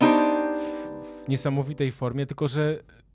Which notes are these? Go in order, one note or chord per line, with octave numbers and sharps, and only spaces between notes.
B3 D4 D#4 G4 C5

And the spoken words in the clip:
w, w, niesamowitej formie, tylko że